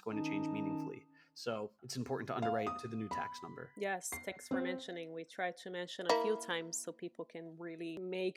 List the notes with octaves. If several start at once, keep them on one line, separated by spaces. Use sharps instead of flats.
D#3 C#4 D#4 A5
F5
D#6
B5
C7
C4
A#3 E4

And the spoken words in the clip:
going to change meaningfully. So, it's important to underwrite to the new tax number. Yes, thanks for mentioning. We try to mention a few times so people can really make